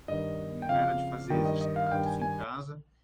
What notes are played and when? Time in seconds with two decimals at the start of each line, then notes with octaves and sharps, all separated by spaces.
0.08 G2 D#3 D#5
0.62 G5
0.69 F2 C#3 F5
1.30 G2 D#3 G5
1.45 D#5
1.61 D#5
1.76 F5
1.87 F5
1.92 G2 D#3 G5
2.06 G#5
2.21 G#5